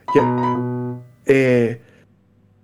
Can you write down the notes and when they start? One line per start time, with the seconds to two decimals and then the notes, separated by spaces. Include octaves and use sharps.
0.08 B5
0.18 B2 A#5
0.38 A#5
0.43 B5
0.55 B2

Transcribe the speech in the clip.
Και, ε,